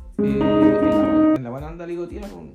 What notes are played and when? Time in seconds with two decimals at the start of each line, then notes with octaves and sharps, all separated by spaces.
0.19 G#3
0.41 D#4
0.62 D#4
0.82 D#4
1.03 D#4